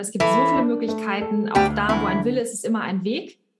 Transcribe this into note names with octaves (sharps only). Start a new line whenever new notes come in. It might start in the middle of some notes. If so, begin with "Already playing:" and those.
E3 E4 A4
D4
A3
A4
D2 G3 G4
D3 E3 E4